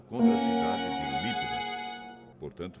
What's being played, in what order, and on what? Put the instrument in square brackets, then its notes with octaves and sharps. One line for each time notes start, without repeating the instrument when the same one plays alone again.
[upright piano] A#3 [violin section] C#4 A#4 F#5
[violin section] G#4 F#5